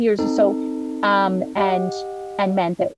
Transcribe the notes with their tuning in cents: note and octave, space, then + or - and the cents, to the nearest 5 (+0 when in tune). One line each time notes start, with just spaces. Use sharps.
C4 +0 D#4 +0 A4 +25
G4 +0 D#5 +0 F#5 -25